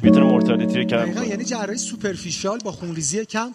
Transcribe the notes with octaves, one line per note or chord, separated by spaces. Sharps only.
F#3 A3 D#4 C#5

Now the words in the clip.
می‌تونه mortality رو کم کنه. یعنی جراحی superficial با خونریزی کم.